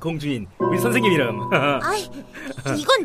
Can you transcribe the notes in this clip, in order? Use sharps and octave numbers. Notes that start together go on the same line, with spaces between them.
B2 G3 F4 F#4 C#5 B5
B5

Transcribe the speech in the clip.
공주인. 우리 선생님 이름. 아이, 이건